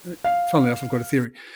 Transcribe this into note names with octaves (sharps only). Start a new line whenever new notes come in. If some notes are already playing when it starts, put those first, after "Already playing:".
F5